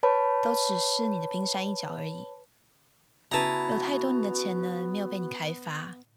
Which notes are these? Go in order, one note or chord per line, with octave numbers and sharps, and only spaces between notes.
B4 C#5 A5 B5
C#3 B3 E4 F#4 B4 A5 A#5